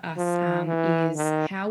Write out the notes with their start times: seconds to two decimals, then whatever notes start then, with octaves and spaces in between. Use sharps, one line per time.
0.17 F3
0.67 E3
1.17 D#3